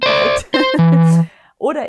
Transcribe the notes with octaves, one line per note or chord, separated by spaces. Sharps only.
C5 D5
C5
E3